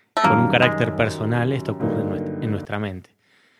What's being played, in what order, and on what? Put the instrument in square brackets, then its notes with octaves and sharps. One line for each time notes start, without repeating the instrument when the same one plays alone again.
[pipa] A3
[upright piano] F#2 D#3 G3 [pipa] A#3
[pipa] G#3
[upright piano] G2 D3 F#3 A#3 D#4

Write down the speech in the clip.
con un carácter personal, esto ocurre en nuestra, mente.